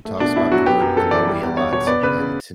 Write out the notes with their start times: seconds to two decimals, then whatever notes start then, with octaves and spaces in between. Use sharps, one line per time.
0.05 A3
0.20 B2 D4
0.36 B2 E4
0.52 F#3 F#4
0.66 B3 G4
0.81 F#2
0.97 F#2 A4
1.11 E3 D5
1.27 G3
1.43 E2
1.57 E2 C#5
1.73 B2 C#5
1.87 B3 D5
2.03 C#3 B4
2.18 C#3